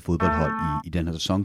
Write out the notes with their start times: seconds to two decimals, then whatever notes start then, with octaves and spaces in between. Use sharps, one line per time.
0.20 A3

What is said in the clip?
fodboldhold i, i den her sæson.